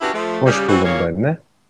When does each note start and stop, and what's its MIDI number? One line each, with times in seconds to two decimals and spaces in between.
0.01 0.11 61
0.01 0.11 62
0.01 0.11 64
0.01 0.11 66
0.01 0.11 67
0.01 0.11 71
0.13 0.41 53
0.13 0.41 57
0.46 0.68 49
0.46 0.68 55
0.68 0.81 52
0.68 0.81 60
0.68 0.81 66
0.84 1.03 39
0.84 1.03 46
0.84 1.03 49
0.84 1.03 58
0.84 1.03 73